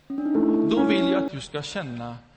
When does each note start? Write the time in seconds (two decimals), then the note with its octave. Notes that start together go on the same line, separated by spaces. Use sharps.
0.10 C#4
0.18 D4
0.25 D#4
0.34 A3 E4
0.77 C#4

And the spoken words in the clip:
då vill jag att du ska känna